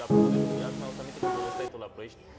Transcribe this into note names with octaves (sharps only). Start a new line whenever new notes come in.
C#3 E3 G#3 G#4
F#4